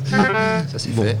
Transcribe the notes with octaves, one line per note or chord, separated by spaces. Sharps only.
C4
G#2
C4
G3
A3